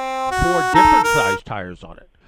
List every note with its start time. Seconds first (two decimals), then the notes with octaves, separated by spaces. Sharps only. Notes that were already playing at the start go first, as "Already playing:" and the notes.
Already playing: C4
0.32 F#4
0.74 D#4 A4
1.03 A#4